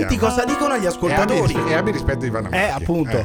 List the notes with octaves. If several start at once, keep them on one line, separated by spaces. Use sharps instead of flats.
B3
F4 C#5 D5
D3 G3
A#2 E3 G3 A#3